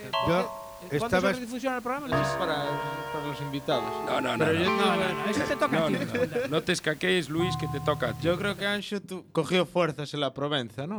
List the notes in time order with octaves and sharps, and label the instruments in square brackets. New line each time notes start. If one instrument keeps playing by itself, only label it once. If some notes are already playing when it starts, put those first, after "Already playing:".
[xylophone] C#5 E5 A5 A#5 C6 C#6
[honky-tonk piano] C#2 G#6 [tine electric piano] D5 A#5 [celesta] E5 D#6
[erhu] A#4
[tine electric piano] A3 F#4 G#4 [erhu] A5
[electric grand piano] A3 G4 C6 D7
[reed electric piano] E2 B2 D#3 F#5 C6